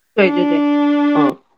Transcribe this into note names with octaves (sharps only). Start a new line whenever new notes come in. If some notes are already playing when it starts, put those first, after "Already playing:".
D4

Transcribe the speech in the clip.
对对对，嗯。